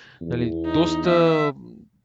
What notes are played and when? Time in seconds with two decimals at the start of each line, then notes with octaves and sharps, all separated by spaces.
0.21 E2
0.66 D#4
1.07 E5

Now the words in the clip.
Нали, доста